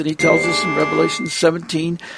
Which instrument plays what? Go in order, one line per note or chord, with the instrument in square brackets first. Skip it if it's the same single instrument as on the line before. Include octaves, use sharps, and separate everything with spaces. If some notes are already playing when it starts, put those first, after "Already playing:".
[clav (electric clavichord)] D#2 G3 [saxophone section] B2 F3 [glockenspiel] C7
[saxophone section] G#3 A3 D4